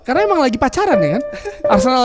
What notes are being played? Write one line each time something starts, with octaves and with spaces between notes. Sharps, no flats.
D#5
D5
D5
C5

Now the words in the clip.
Karena emang lagi pacaran ya kan Arsenal